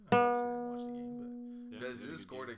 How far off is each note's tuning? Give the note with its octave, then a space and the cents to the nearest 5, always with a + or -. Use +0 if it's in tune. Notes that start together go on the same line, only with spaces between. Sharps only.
B3 -35